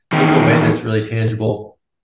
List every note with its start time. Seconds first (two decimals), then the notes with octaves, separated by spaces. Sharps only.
0.13 E2 D#3